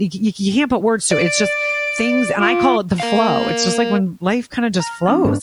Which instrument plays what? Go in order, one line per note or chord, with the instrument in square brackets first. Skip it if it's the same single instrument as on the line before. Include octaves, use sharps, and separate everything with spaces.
[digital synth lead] D5 [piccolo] D7
[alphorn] F4 [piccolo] D6
[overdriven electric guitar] A#4 F5
[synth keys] A#5 F6
[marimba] F3 C4 D4
[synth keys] G#2 B3 D4 [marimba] C#4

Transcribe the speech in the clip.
You, you, you can't put words to it. It's just things, and I call it the flow. It's just like when life kind of just flows.